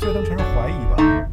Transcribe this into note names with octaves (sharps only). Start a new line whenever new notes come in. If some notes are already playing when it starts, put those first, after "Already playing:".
G#4 A4
F#3 D4 C#5
D3 A3 D#4 C5 E5 A#5